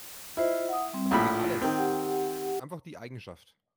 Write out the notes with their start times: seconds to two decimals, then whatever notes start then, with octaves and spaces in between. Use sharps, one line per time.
0.37 E4 F4 C5 D#5
0.69 F#5 D#6
0.93 G3 C4
1.11 A#1 A2 F4 B5
1.62 D#3 C4
1.78 G4 F#5